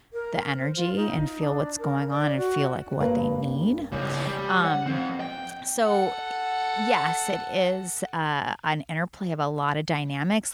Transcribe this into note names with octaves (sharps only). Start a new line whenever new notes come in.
A#4
C5
F4
D#4
D4
A#4
D5
F#4
G2 A#3 B4
C#3 G3
G3
F#5
F3 C4
G5
A4 F#5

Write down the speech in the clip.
the energy and feel what's going on and feel like what they need. Um, so, yes, it is uh, an interplay of a lot of dynamics.